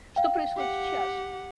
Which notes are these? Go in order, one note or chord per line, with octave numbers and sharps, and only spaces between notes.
F5 G5
G4 F#5